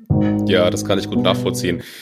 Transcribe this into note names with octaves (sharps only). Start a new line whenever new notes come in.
G#1 G#2 D#3
B2 G3 B3